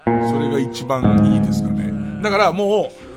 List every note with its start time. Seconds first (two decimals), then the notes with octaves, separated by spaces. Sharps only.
0.07 A#2
1.03 D1 G#2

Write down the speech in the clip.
それが一番いいですかね。だからも